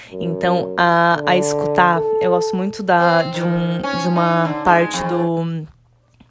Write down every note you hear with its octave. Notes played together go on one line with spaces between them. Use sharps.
F#2
D3
A4
C4
D#3
C#4
D#4
D3
G#3
F2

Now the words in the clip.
Então, a, a escutar, eu gosto muito da, de, um, de uma parte do